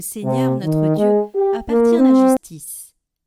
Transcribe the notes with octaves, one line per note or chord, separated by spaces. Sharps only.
C3
D#3
G#3
G4
A#3
C4